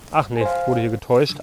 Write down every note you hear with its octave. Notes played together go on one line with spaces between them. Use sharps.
C5 F5 G#5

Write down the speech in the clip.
Ach nee, ich wurde hier getäuscht.